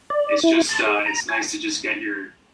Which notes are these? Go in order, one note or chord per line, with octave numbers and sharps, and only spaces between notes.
D5
E4
A5
G#4
A#5
G#5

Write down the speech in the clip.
it's just uh, it's nice to just get your